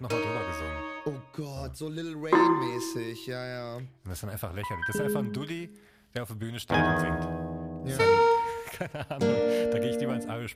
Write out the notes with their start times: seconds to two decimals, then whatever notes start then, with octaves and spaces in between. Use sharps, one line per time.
0.10 D#4 A#4 C#5 D#5
2.33 E4 F#4
4.63 B5
4.82 G6
4.95 G#3
6.70 E2 D#3 G#5
7.99 A#4
9.21 A#3 D4